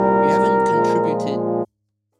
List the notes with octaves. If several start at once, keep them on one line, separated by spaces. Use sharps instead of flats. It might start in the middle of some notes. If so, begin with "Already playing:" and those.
Already playing: C2 A#2 G3 A#4
A#2 F3 G#3